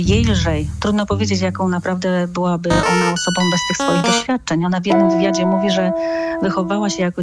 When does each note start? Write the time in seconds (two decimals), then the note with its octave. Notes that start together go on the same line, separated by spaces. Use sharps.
0.05 D#1 G2
1.12 G2
2.70 G1 D#4
2.83 A4 A#4
3.16 F#6
3.40 B5
3.80 C#4
4.04 A#3 D6 F#6
4.90 E4 F#5